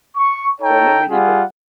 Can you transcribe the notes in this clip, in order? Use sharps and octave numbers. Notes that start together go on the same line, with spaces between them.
C#6
D#4 A4 C#5 G5 A#5
G3 F4 G#4 F#5